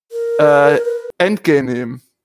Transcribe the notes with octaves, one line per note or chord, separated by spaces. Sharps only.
A#4
B4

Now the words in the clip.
äh, Endgame nehmen,